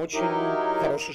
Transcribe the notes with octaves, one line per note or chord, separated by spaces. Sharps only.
F#3 D#4 E4 G4 A#4 D#5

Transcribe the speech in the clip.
очень хороший